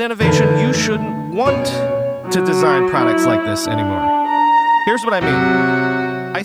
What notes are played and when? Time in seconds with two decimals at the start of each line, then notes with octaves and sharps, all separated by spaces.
0.20 D3 E3 D#4 A#4 B4 A5
0.74 A3
1.45 B2 C#4 C#5 G5
2.25 F#3
2.97 E4
3.65 D4
4.27 A#5
5.21 C3 F#3 F#4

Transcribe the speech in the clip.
innovation, you shouldn't want to design products like this anymore. Here's what I mean. I